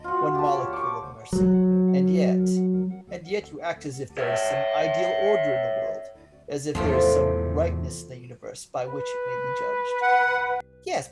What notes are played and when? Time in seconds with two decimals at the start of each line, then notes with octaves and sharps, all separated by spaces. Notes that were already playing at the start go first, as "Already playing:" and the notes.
0.04 F4 F#4
0.35 G4 A5
0.55 C#5
0.73 C#6 D6
1.33 F#3
4.18 C#5 E5
6.75 E2 A2 C3 F3 A3 F4
8.88 B4
10.02 F#5